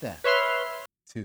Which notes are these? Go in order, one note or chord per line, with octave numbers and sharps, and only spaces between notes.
B4 C#5 E5 C6 F6